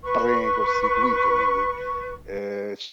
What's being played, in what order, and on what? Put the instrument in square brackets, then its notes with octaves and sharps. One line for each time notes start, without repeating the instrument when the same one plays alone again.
[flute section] B4 C#6